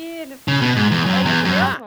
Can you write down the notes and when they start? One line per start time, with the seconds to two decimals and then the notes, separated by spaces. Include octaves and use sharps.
0.48 C#3
0.62 B2
0.76 G#2
0.91 E2
1.06 F#2
1.25 E2
1.45 F#2